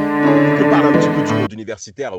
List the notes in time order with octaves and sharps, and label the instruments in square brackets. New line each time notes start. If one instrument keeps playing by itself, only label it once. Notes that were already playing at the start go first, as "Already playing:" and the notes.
Already playing: [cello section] D3 [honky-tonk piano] G#3
[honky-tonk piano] C#4 E4 G#4 C#5
C#3
E3 G#3 B3
A2